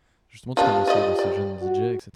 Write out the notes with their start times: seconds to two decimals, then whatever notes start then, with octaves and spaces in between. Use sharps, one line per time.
0.57 B3 D4 F4 G4
0.87 F4 D5 D#5
1.19 D5
1.61 F#4